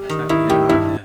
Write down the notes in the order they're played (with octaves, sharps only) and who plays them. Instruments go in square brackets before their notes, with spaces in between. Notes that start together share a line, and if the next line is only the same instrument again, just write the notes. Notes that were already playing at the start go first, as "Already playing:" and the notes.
Already playing: [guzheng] G3
D#3
[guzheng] D#3 [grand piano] E4
[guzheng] D#3 [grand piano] G4
[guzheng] G2 [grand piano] E4